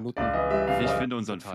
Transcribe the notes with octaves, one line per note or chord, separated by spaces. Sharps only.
C#2 D5
E3 D#5
G3 E5
C#3 F5
D#5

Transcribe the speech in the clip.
Minuten, ich voll, finde unseren total.